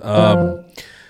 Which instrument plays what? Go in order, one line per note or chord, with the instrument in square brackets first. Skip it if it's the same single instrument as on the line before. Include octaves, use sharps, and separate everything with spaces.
[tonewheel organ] F3